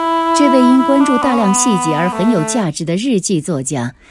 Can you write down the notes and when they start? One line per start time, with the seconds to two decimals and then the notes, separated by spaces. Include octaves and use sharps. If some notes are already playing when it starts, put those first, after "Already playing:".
Already playing: E4
0.78 E4
1.00 D4
1.22 B3
1.32 C#4
1.41 B3
2.13 A3
2.35 A3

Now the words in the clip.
这位因关注大量细节而很有价值的日记作家，